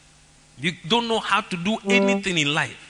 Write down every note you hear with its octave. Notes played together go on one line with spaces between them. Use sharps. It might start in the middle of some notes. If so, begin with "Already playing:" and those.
G3